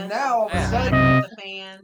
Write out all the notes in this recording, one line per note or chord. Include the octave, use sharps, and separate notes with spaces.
B1 F#2
C3 D#5